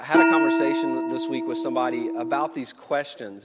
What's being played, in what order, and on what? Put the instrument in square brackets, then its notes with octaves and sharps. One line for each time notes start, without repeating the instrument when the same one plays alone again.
[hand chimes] E4 A#5